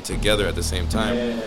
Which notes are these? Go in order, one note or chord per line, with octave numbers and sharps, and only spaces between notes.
D#1
A#3